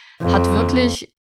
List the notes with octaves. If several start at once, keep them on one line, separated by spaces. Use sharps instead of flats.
F2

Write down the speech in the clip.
hat hm. wirklich, hm.